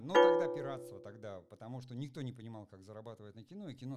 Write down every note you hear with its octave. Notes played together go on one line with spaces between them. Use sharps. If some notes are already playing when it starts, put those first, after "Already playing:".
D#4 F4 B4 C#5 G5 D6